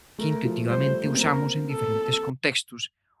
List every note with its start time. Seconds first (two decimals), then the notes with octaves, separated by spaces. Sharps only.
0.19 A3 A#4
0.45 F3
0.69 G3 C5
0.86 A3
1.04 A#3
1.14 C4
1.20 A#3 A#4
1.71 A4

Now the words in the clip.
que intuitivamente usamos en diferentes contextos,